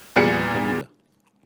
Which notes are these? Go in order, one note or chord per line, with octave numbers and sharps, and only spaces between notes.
E2 A#2 G3 G#4 C#7